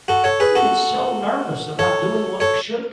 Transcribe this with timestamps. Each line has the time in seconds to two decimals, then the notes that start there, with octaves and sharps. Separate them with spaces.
0.08 F#4 A4
0.24 A4 C#5
0.40 G#4 B4
0.55 F#4 A4
1.79 A4 C#5
2.40 A4 C#5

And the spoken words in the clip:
We get so nervous about doing what should